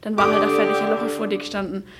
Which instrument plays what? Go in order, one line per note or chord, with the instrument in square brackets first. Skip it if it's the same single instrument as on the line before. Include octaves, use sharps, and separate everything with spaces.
[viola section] D3 [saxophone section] G4 [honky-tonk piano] D6 D#6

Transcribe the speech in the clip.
Dann war halt ein fertiger Locher vor dir gestanden.